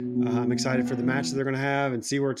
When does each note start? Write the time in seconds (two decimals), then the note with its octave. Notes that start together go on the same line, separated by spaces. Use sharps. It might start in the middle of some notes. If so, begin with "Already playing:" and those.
Already playing: B2 C#4
0.15 B2
0.44 A#3
0.74 B3
1.02 E3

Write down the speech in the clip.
Uh, I'm excited for the match that they're going to have and see where it's